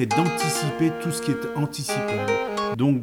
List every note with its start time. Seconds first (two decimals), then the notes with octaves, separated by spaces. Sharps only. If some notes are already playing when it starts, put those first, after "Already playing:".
0.11 A#3 G#4
0.25 G#4
0.40 G4
0.55 F4
0.65 G#3
0.70 A#3
1.89 G#3 G4
2.08 G#4
2.18 C4
2.28 A#4
2.48 G#3
2.57 C#5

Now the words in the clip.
et d'anticiper tout ce qui est anticipable. Donc